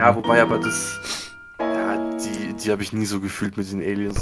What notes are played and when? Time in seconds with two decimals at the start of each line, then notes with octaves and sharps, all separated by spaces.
0.24 G2 E3 B3 A#5 G7
0.63 F6 D7
1.59 A#3 E4 C#5 D#5 G#5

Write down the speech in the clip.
Ja, wobei aber das. Ja, die, die habe ich nie so gefühlt mit den Aliens.